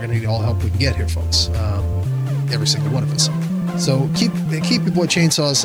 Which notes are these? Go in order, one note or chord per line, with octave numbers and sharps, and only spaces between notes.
A2
A2
G#2
F#2
F2
F#2
E2
E2
E2
F2
F#2
E2
F#2
C3
C#3
D3
D3
D#3
D3
D#3
E3
F#3
F3
F3
E3
D#3
E3
F#3
F3
F3
D#3
F3
E3
F3
F#3
E3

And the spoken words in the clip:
gonna need all help we can get here, folks. Um, every single one of us. So keep keep your boy Chainsaw's